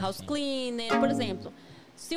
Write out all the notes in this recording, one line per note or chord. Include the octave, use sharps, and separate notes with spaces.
A#3 C#4 G#4 F5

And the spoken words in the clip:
House cleaner, por exemplo. Se